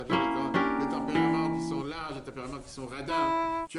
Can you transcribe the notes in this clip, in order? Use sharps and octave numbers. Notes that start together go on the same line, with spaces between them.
A#3 C#4 E4
C#4 D4 G4 A#4
E3 A#4
E4